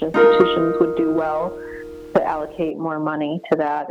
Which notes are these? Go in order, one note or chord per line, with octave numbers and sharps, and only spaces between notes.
D#4 F4 A#4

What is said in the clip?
institutions would do well to allocate more money to that.